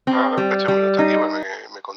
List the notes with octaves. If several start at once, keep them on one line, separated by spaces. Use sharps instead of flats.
C4
G3
G3
D#4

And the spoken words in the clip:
Claro que este hombre no está aquí, pues me, me,